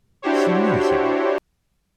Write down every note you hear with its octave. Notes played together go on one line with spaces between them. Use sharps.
D4 E4 F#4 G4 C5 C#5